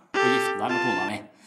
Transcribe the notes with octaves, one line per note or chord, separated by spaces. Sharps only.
G4 A4
F4 A5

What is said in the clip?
og gifte deg med kona mi'.